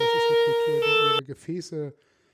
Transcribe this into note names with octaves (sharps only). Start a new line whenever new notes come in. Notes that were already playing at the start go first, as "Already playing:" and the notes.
Already playing: A#4
A4